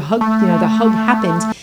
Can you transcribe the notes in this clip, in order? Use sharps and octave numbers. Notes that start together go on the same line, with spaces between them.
A3